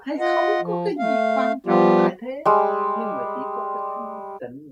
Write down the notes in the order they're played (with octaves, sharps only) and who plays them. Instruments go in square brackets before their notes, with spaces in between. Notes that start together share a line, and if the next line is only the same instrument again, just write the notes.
[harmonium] F4 D#5 F#5
F3
A3 F5
F3 G3 B3 F4 G4
[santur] G3 G#3